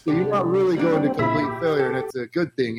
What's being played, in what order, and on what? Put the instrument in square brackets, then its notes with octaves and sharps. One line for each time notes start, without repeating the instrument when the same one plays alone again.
[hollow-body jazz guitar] C2 D3 G4
G3 A#3 D4
[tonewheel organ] C4
[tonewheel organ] A#2 E4 E5 [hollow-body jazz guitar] G#4 B5
[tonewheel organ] G4
[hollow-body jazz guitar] A4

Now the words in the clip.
So you're not really going to complete failure, and it's a good thing.